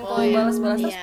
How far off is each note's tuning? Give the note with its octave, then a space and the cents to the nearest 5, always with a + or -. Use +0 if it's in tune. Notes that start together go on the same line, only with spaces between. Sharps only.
A#3 +0 G#4 +0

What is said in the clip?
Oh, kau iya. balas-balas terus Iya,